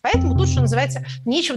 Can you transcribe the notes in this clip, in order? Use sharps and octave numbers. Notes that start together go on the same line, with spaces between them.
F2 C4
C3
C3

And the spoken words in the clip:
Поэтому тут, что называется, нечего